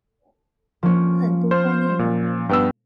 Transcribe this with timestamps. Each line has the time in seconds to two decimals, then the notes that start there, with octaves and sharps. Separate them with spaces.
0.83 F3 A#3 C#4
1.51 C5 F6
1.99 A#2
2.49 G2 B3 G5 E6